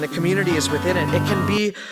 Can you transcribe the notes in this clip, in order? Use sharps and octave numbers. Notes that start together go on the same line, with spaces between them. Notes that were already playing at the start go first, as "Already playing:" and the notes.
Already playing: A#3 C4
D3
F#3
D4
F#2 B3 C#4
F#2 A3 B3
D3 G3 A3
G1 G3 A3
F#2 G#3 A#3